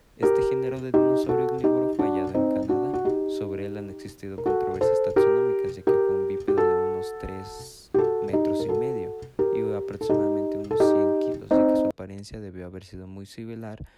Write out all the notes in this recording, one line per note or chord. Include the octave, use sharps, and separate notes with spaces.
G4 A#4
D#4 G4
F#4 A4
D#4 G4
D4 F#4
C4 D#4
D4 F#4
F#4
D#4 G4
A#4
F#4 A4
A4 C5
G4 A#4
G4 A#4
G4
F#4 A4
G4
F#4 A4
D#4 G4
A#4
F#4 A4
G4 A#4
A4
D#4 G4
A4
D#4 G4
C4 D#4